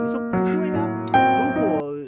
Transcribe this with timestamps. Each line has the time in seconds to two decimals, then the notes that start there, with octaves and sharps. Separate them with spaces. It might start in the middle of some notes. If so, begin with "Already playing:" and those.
Already playing: A#3 D#4
0.33 F#3
0.74 A2
1.14 C4 G5
1.56 D#4